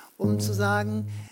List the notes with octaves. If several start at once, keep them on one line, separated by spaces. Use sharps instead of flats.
G#2